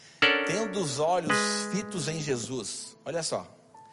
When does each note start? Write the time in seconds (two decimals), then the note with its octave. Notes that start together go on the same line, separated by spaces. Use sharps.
0.22 C#4 D4 A4 A#4 D5 F#5
1.30 G#3 B4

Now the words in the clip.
Tendo os olhos fitos em Jesus, olha só,